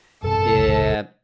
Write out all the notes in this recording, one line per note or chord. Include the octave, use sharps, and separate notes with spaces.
A1 G2 C3 A4 A5
F#1 C#2 A#2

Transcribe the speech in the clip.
é,